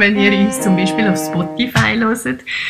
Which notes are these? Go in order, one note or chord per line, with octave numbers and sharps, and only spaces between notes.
C4
D#3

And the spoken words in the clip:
wenn ihr uns zum Beispiel auf Spotify hört,